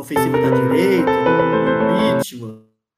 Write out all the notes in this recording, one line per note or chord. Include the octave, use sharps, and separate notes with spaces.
C3 A4
A#4
C3
B4
C3 A#4
C4
A4
E3 B4
B4
A3 C5
C5
A3 C#5
C#5
C3